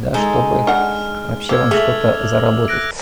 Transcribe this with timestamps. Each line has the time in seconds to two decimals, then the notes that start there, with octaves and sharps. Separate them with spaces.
0.14 G#3 D#4 A4
0.67 D4 F#5 F6
1.15 F6
1.49 F3 D6 E6 G#6
1.71 A3 G#4 F6 F7 F#7
2.68 F#6 A#6 D7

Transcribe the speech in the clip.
да, чтобы вообще вам что-то заработать.